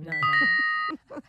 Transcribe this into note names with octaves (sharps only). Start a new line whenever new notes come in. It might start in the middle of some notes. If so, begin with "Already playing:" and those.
B6
D#6
A#6